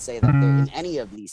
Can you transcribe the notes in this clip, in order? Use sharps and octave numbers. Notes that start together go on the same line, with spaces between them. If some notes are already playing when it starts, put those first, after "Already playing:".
B2
D3
C#3